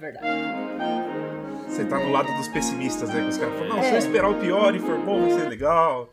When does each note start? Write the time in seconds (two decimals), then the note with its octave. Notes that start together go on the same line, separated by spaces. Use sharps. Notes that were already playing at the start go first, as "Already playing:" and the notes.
0.22 D#3 A#3 C#4 F5
0.51 G#3 C4 D#4
0.79 F3 A#3 D#4 G5
1.08 D#3 G#3 C4 D#4
1.37 G#3 C#4
1.65 F3 C4 D#4
1.95 G#3 D#4 A#5
2.23 D#3 A#3 D#4 A#5
2.52 F3 A#3 C#4 G#5
2.80 G#3 D#4
3.09 G3 C4 D#4 G5
3.38 D#3 G3 C4 D#4 A#4
3.67 G#3 C4 D#4
3.95 D#3 G#3 C4 D#4 C#5
4.24 F3 A#3 D#4 A#4
4.53 G3 A#3 D#4
4.82 F3 G#3 C4 D#4 G#4
5.11 D#3 A#3 D#4 F4